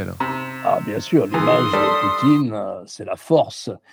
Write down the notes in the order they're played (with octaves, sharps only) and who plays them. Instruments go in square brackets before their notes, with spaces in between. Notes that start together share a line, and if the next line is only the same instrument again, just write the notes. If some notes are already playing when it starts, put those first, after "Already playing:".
[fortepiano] C3
[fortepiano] D#3 E3 G#4 [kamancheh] C6 D#6
[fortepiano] G3 D4 A4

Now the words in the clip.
Alain. Ah, bien sûr, l'image de Poutine, euh, c'est la force.